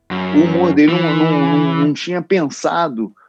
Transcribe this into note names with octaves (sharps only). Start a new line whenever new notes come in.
F#2
E3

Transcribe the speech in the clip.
o humor dele, não, não, não, não tinha pensado